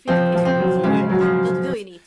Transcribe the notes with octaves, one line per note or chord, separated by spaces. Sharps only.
F3 C4
F3
C4
F#3
C#3 G#3
F#3
F3